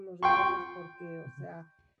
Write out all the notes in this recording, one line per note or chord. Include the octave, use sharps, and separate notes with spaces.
G5 C6 C#6